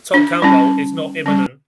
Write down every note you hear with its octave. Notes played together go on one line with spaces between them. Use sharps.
D4
G3 C#4 E4
G3 C#4